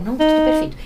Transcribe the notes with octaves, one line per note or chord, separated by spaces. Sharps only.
D#4